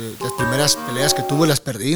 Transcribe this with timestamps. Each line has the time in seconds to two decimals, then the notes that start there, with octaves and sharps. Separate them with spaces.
0.21 G4 G#5 C6
0.38 D#4 C#5 B5 D6 G6
0.75 D#3 A#3
0.97 C#4 F#4 D#5 G5
1.29 A3 D#4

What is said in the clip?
las primeras peleas que tuve las perdí.